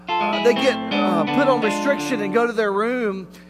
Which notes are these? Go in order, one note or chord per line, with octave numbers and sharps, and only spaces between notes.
F4 A4
G#3
E4 G#4
A2 A3 C4
G#3 B3 D4
D3 B3 D4
G#3 D4 F4
D3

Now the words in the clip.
uh, they get uh, put on restriction and go to their room